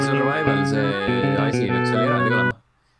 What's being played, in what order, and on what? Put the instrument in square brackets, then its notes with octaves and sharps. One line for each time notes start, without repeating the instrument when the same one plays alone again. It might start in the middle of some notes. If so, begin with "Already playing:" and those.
Already playing: [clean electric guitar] C#3 [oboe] G#4
[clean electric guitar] C#3
[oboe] D4
E4
F#4
G#4
[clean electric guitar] B2 [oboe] A4
[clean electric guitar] C#3
C#3
B2
[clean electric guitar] B2 [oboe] A4
[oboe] E5
D5
C#5
B4